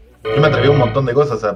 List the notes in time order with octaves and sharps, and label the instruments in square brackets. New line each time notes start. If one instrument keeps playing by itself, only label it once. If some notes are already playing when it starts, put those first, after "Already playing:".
[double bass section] A1 [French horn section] E2 E4 C#5 [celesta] A4 [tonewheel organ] D#5 F#5 C6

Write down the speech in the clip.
yo me atreví a un montón de cosas.